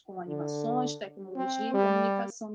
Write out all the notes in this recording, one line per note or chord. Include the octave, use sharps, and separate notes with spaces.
D3
C4
G3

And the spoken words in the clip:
com animações, tecnologia e comunicação